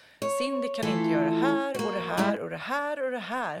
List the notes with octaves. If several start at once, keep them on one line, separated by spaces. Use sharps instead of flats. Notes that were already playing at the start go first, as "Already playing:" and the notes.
C#5
E3 A3 E4 F4 A4
A#3 F#4
G#2 G3 G#3 E4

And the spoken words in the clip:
Cindy kan inte göra det här och det här och det här och det här.